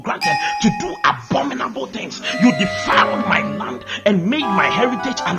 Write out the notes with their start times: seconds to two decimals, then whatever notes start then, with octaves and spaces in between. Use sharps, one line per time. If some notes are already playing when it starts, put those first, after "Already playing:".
0.21 G5 G#5 A#6
2.23 D#5 F5 B6
2.92 G#3 C#5 D5
4.41 E4 G4 G#5
4.99 F#5 B5
5.17 C4 D4 G5